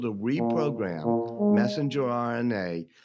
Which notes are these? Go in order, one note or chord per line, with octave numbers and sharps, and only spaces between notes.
A#2
A#2
G#3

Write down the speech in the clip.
to reprogram messenger RNA